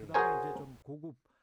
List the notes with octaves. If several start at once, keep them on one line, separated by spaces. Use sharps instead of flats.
F#4 G#4 A#4 C5 C#5 G#5